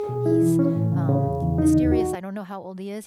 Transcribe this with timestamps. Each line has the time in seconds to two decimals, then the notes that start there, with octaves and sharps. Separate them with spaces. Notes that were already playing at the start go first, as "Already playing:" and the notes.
Already playing: G#4
0.09 B2
0.26 E4
0.42 E3
0.59 C#4
0.76 A2
0.92 C#3
1.09 C#3
1.26 E2
1.42 E2
1.58 D#4
1.75 D#2
1.92 F#4